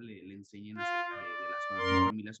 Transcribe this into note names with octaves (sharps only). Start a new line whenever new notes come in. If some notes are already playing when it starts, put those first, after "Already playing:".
F4
D5
F#2 A#4 C6